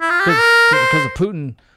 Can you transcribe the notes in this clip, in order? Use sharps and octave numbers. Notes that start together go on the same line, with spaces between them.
E4
F4
G4
A4
A#4
C5